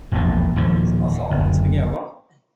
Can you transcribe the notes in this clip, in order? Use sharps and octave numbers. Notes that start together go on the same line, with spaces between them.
E1 A#1 E2 A#2
D#2 A#2 F3
F#1 D2